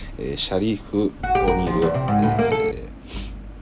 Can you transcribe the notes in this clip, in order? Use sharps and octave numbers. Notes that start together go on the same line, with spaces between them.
F#4
G4
A#4
F3
E2
C3
G#2
A2
A#3
A4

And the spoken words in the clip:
えー、シャリフ・オニール、えー